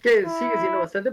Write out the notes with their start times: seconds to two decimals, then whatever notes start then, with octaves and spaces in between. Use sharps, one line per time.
0.25 E4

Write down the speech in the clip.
Que sigue siendo bastante,